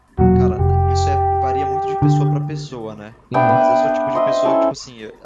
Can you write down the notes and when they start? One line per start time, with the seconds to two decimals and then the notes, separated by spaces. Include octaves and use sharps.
0.19 E1 A#2 F#3 F#4
0.59 F1 G4
2.02 D3
3.34 B3 D4 E5 G5
3.49 B4
4.15 C5 D#5 E5
4.45 C#4 E4 A4 C5